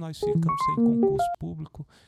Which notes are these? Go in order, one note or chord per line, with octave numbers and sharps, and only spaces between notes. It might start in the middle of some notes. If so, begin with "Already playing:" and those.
G#4
E3
C#6
C6
A#3
G4
F5